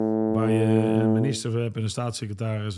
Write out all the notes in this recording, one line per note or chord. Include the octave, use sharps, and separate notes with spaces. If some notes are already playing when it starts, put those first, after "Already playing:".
Already playing: A2